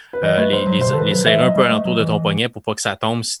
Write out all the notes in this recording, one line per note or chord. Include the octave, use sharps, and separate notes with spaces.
B4
E3 D#5
A3 B4
G3 C5
F#3
B2 C5
C3
D#3 A4 B4
E3
F#3 B4
E3 E5
F#3 D#5
G3
A3
F#3
E3